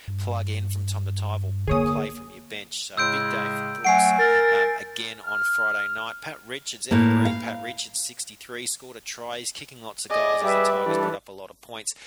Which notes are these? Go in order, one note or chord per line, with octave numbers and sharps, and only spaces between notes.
G2
D3 A#3 G#4 C#5 D#6
A2 C#3 G#3 E6 G6 D7
F#3 A3 F#5 G#5 C7 D7
A#4 A6
F6
A2 A#3
F5
G#4 D5 D#5
G3 B4 E5
E3 G3 D4 A4